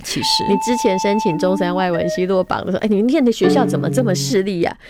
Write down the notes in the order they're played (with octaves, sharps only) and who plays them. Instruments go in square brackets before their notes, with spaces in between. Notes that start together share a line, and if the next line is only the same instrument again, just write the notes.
[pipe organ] A5
D4
D#5
[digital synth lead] C#3 [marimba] F#3 D4 A4